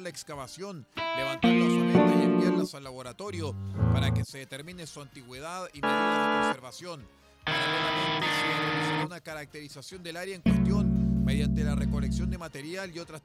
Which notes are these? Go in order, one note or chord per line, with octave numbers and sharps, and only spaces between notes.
E4
F3 A#3
F#3 A3 D4
G2
E2 A2
A3 D4 B4 G#5 F6
D#3 E4
D#3 D4
C2 F#3 A3